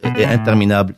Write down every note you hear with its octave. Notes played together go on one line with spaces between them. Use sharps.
B2
B3
C#3
A2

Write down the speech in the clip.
est interminable.